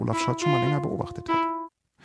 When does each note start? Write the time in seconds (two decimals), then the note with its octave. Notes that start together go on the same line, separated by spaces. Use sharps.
0.13 E4
0.41 F4
1.29 E4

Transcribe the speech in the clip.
Olaf Scholz schon mal länger beobachtet hat.